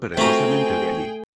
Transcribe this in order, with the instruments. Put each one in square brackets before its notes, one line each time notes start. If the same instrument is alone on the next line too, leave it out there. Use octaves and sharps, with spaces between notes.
[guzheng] A3 A#5 [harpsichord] C4 F4 F#4 [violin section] G#4 G5